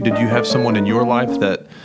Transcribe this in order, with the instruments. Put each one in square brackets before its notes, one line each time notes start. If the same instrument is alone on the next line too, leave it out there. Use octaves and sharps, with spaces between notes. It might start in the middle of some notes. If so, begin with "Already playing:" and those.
Already playing: [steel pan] G3
D4 D#5
A3 D5
A3 C#5
D#4 B4
A#3
A#3
C#4 A#4